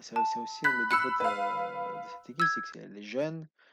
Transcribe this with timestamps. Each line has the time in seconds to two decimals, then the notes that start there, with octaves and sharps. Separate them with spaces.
0.16 A5
0.64 B5 F#6 B6
0.91 B5 E6 F#6 C#7
1.20 B4 F5
2.40 E6 G#6